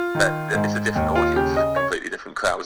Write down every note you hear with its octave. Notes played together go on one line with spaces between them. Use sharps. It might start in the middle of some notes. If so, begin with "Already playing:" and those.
Already playing: F4
D#3
G#2
D#2
F4
C#3 G4
D#5
C#5